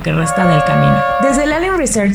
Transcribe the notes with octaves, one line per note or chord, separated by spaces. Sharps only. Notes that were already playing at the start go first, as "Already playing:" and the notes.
C#5 D5 F5